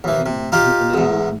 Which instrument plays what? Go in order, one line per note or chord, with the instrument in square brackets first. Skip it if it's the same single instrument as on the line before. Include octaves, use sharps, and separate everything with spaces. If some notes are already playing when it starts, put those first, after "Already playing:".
[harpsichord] D#2 E3
C3
D#4 F4 G4
E2 G#2